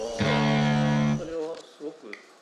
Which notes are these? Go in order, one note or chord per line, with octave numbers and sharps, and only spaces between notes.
D2 G#2